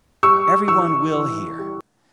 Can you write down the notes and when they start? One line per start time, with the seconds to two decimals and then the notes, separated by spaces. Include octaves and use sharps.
0.23 G3 C#6 E6
0.68 E3 C#6 E6
1.14 E3
1.59 G3